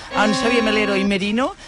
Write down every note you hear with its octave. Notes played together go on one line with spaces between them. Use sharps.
C4 C#5